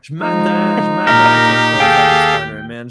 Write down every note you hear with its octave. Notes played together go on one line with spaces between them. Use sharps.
F3 G#3 D#4
A#2 G4 A#4
D#2 G#4 A4 F5 G5